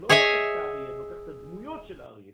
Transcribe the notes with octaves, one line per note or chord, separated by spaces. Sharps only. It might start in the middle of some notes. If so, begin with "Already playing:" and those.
G#4 C#5 D#5 E5 G#5